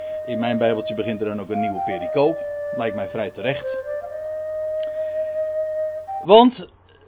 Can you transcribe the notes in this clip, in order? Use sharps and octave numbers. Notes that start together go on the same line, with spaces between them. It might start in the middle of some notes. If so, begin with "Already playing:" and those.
Already playing: D#5
F5
G5
D5
D#5
D5
D5
C5
D5
F5
D#5
G5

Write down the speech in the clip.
in mijn Bijbeltje begint er dan ook een nieuwe pericoop. Lijkt mij vrij terecht. Want